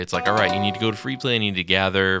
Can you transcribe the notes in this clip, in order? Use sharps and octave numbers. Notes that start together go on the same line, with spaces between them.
B3
F4
G3
F#4